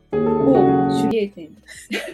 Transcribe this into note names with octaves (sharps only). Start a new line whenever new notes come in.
D#2 G#4
A4
C#3
F#4
F#3 G#4
A3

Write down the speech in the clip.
某手芸店、